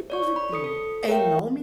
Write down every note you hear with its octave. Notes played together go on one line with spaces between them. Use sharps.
C#5 D5 C#6
B5
A4 D#6 C#7
A4
A#4 C#5 E5 F5 G5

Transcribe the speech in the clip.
e positivo, em nome